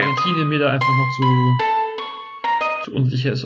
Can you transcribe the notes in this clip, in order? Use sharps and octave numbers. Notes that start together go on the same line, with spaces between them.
C6
D#6
C6
B5
A4
C#6
A#5
D#5